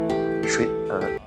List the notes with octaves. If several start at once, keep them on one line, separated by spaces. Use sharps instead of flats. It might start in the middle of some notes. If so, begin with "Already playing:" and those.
Already playing: E3 A3
G4
A4
G4